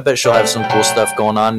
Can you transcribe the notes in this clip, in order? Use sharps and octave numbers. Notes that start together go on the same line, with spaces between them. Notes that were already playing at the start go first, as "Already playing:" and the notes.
D4
A3 C4 F#5
G5
G3
F#3 A3 G5